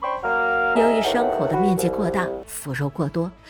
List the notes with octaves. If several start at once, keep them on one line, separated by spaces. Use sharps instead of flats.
D4 C5 G5 B5 C#6
F#3 A#3 F6
C2 G#2 G#4 D#5 E5 A#5
D#2 E3 F#3 A4 F#5 G5
F#4 B4
C2